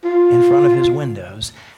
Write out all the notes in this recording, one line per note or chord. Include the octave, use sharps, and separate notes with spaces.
F4